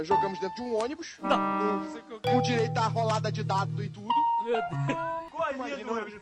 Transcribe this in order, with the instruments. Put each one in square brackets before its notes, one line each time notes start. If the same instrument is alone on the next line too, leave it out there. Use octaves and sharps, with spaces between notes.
[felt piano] A5
[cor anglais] G3 [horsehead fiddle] D#4
[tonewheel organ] A#2 D#3 [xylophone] B4 G5
[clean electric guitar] A#5
F5
C#3
E4